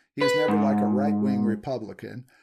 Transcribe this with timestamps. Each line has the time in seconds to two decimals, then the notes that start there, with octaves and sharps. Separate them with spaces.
0.21 B4
0.48 G#2